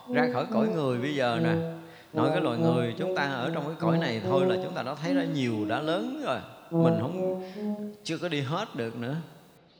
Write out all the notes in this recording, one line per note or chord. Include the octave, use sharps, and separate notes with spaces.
B3
A3
F#3
E3
D#3
E3
F#3
E3
E3
F#3
C#4
D#4
E3
F#3
G#3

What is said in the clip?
Ra khỏi cõi người bây giờ nè. Nói cái loài người, chúng ta ở trong cái cõi này thôi là chúng ta đã thấy đã nhiều đã lớn rồi. Mình không, chưa có đi hết được nữa.